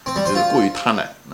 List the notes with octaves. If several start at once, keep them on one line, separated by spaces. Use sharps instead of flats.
C4
G3
C5
F4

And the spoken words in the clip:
就是过于贪婪，